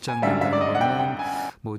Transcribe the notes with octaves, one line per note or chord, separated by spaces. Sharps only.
G#5
F#2 D3 G3 E5
E5
D5
D#5
F#5
G5
G5
G#5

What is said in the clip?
장 낸다는 거는 뭐